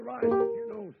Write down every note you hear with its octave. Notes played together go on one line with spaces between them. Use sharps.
A#3
G4
A#4